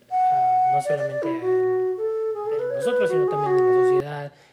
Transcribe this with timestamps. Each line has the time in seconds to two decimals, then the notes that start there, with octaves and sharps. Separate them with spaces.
0.11 F#5
0.85 D5
0.98 D5
1.10 D5
1.22 E4
1.41 F#4
1.97 A4
2.34 G#4
2.46 A4
2.59 B4
2.70 C#5
2.82 B4
3.09 F#4
3.28 G#4
3.46 F#4